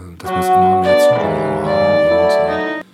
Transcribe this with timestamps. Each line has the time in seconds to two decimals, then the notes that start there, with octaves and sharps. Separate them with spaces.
0.25 F#3 F#4
0.84 A3 B3 D4 D5
1.16 D#2 G#2 E3
1.65 D5
2.08 F#3 A3 E4
2.48 D#4